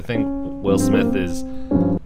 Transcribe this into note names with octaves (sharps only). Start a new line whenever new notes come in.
C#4
G2 F3 C4
C4
A#3
C4
G2 F3 C#4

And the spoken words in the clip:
think Will Smith is.